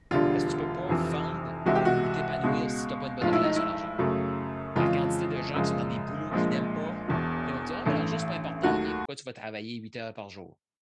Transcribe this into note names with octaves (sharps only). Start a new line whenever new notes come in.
E1 D2 D3 G3 F4
F1 F2 C3 E3
C2 C3 E3 G#3 F#4
G4
F#4
C#2 B2 G#3
B1 A2 F3 G#3 F4
E4
D#4
E4
F#2 C#3 F#3 A3
F2 C#3 E3 G#3 F4
F#2 C#3 F3 G#3
A#1 A#2 F3 G#3
E1 E2 B2
A1 G2 E3 A3
D#2 D#3 F#3 A3 F#4